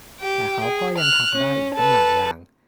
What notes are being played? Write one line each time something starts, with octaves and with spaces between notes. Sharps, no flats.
G4 G5
G#4
F6 F#6
C#4
A4 B4